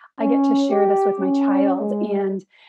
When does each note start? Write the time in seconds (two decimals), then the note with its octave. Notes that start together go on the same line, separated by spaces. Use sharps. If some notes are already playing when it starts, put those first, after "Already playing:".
0.20 C#4
0.71 G4
1.20 C#4
1.79 G#3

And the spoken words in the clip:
i get to share this with my child. And